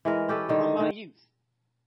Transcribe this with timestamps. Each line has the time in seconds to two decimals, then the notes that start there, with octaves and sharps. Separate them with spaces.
0.05 E3 G#3 A#4
0.28 C#4 G4 A4 B4
0.49 D3 D#3 G3
0.77 D#3 A3